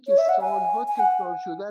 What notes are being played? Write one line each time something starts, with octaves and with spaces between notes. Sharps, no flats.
C#5
E5
F#5
G#5
G#5
F#5